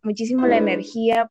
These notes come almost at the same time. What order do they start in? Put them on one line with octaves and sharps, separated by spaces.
C5 E4 G#3 D4 B4